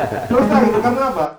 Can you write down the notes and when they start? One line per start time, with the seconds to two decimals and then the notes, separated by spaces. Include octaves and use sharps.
0.31 A#3
0.42 G#3
0.52 A3
0.63 G#3
0.74 A3